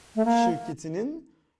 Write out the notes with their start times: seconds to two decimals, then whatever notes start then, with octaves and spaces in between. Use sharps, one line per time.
0.15 A3
0.25 A#3